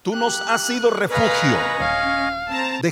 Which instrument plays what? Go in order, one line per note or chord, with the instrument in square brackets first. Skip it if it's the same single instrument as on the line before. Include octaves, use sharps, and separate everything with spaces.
[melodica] G4 [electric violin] F#6
[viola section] B4 A#5 [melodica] D#5 G#5 C#6 [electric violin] F5
[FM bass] D#1 [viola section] C#4 [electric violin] F5
[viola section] C4 A5 A#5